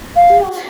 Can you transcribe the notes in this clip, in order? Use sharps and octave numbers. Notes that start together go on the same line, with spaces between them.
F5